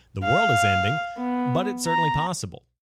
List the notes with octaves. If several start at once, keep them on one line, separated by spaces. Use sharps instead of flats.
F5
B3
A#5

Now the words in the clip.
the world is ending, but it's certainly possible.